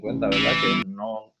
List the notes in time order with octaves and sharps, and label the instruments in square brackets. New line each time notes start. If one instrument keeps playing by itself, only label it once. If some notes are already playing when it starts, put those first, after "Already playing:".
[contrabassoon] A1
[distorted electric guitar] E3
[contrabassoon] G1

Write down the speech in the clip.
cuenta, ¿verdad? Que no,